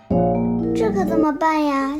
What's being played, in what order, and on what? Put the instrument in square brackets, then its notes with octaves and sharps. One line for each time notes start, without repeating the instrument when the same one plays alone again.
[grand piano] A#1 A#2 [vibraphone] C#5 F5
[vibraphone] A#3
E4 A#4
G3
C#4 E4 A4 C#5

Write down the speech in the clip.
这可怎么办呀？